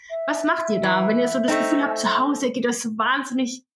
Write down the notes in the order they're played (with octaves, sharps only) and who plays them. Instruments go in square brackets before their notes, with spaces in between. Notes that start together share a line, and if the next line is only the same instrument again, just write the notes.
[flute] E5
[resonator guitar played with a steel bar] E3
A3 C4 D#4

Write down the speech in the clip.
Was macht ihr da, wenn ihr so das Gefühl habt, zu Hause geht das wahnsinnig,